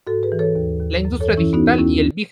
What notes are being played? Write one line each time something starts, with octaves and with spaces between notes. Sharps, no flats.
G#2 F#4 A4
G#4 B4
E3
A4 C#5
D#2
D#2
F#2
A4 C#5
E3
C#4 E4
B3 D#4 F#4
D#2 C#4 E4